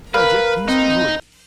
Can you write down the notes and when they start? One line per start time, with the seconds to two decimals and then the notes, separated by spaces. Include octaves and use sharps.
0.14 A#4 B4 F5
0.68 C4 D#4